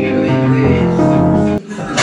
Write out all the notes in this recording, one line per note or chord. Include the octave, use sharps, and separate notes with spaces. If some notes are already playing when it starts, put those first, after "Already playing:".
Already playing: G#2 C4 G4
C4
C3
C3
F1
F2
C#3 D#4
F2
G#3